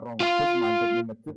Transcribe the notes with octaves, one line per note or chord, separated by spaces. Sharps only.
F4 F5